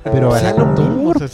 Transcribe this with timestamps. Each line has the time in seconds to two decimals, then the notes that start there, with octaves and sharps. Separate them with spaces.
0.05 A2
0.57 F1 D3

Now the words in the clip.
Pero sea lo mismo, o sea, po.